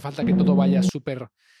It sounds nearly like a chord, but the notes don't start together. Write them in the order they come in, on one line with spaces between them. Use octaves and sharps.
A#3 F#3 F3